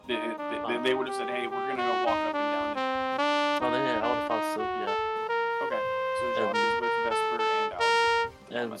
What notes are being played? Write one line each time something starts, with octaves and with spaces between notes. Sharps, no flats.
D#4
D4
D#4
G4
G4
F#4
D#4
D4
C4
D4
D#4
D4
D#4
F#4
A4
A#4
C5
A#4
A#4
A4
A4
A#4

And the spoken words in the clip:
They, they, Oh. they would have said, "Hey, we're gonna go walk up and down the." Oh, then yeah, I want to follow suit. Yeah, Okay. So Jacques Um, is with Vesper and Alexander. and